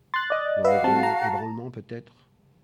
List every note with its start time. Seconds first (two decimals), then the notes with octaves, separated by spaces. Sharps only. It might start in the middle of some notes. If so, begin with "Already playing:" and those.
0.14 C6 F#6 A6
0.30 D5 D#5
0.64 F#4 B4 E5 F5
0.84 G3 C4 A5
1.03 A#5